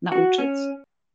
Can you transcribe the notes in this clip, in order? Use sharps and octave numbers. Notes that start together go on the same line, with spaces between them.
F#4
C#4